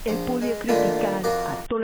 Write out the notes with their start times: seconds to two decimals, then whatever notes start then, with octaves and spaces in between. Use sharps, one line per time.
0.07 A#1 C5
0.42 G#3
0.68 A#2 D3 D#3 A3 E4 F4
1.23 F2 F4 F#4 A#4 D6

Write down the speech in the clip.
Él podía criticar a todo